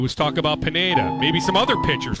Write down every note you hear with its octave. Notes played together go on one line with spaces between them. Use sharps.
C3 E3
A5
C3 D#3 G#5
A5
A#5
C3 E3 B5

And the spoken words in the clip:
was talk about Pineda, maybe some other pitchers